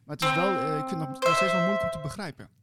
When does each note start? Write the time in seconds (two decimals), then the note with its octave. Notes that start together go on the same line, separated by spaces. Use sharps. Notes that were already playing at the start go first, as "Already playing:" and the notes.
0.22 C4
1.22 C5 E5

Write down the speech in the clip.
Maar het is wel, ik vind het nog steeds wel moeilijk om te begrijpen.